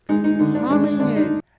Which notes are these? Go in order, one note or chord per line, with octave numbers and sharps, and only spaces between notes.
G#3 D#4
D#4
D3 D#4
D4
G#3 D4
D3 D4
D#4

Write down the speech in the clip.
humming it